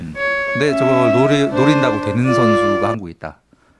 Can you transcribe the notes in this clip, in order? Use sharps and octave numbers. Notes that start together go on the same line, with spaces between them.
C#5
C#4 E5
D4 C5
F4 D5